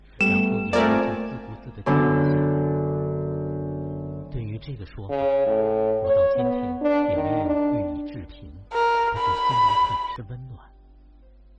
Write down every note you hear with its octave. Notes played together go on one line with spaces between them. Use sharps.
G3 A3 B3 E7
A3 A#3 C4 F4 A#4 D5 G#5
F#2 D3 B3 D4
C#3
A2
C#5
B3
D4
D#3
D4
A#4
B5